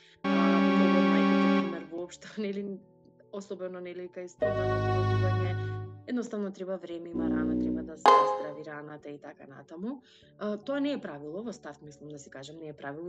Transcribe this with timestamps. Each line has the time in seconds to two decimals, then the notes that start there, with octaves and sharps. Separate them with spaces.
0.24 G3 C#4
4.42 G#1 F#4 D#5
7.14 B1
8.06 G#4 C5